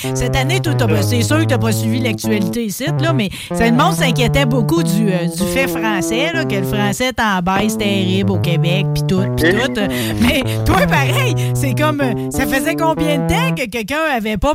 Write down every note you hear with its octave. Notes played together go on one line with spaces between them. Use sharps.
C3
B2
A2
G#2
A2
A2
D3
C3
C3
F3
E3
D3
E3
E3
D3
E3
F3
E3
C3
A2
G#2
G#2
D3
B2
C3
B2
A2
G#2
E2
A2
F3
E3
C3
B2
C3
D3
E3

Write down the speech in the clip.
Cette année, c'est sûr que tu n'as pas suivi l'actualité ici, là, mais ça, le monde s'inquiétait beaucoup du, euh, du fait français, là, que le français est en baisse terrible au Québec, puis tout, puis tout. Euh, Mais toi, pareil, c'est comme, euh, ça faisait combien de temps que quelqu'un avait pas